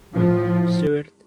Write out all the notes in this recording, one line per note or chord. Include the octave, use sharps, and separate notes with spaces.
A2 F3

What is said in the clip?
with Sever